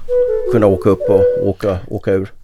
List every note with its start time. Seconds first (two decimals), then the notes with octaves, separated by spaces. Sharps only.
0.09 B4
0.27 A4
0.46 F#4
1.00 D5
1.04 B4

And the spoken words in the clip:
kunna åka upp och åka, åka ur.